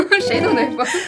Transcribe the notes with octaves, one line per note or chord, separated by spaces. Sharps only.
B4
F#5
E4
G5
D#4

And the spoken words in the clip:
谁都得疯。